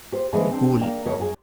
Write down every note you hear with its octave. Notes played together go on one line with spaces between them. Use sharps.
G4 C5
D3 E3 G#3 A#3 G#4 C5
C4 D4
A#3 A#4 D5 G5
F2 C#3 A3 A#4 C#5
F#2 F#4 G#4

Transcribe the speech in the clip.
يقول